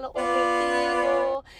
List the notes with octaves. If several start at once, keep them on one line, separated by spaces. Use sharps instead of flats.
B3 F4 D5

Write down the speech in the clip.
los objetivos,